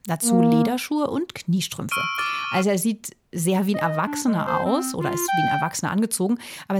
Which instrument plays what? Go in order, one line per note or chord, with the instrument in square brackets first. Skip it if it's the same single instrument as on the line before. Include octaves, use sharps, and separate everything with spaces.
[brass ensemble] A#3
[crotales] C#6 E6 F6 D7 D#7
D6 F6 A6 D#7
[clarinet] D#5
D4
G#3
C5
C4
F4
G5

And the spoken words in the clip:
Dazu Lederschuhe und Kniestrümpfe. Also er sieht sehr wie ein Erwachsener aus oder ist wie ein Erwachsener angezogen, aber